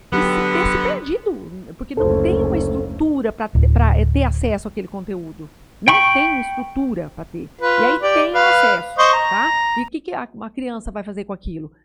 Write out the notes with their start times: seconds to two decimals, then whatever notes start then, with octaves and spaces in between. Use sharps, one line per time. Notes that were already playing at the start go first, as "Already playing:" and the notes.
0.12 D3 F#3 B3 G4
1.97 F#1 D2 A4 C5
3.55 D1
5.88 G5 B5 C#6
7.61 F4 B4
8.02 G4 D5
8.34 B4 F5
8.98 C5 D#5 C#6
9.13 A#5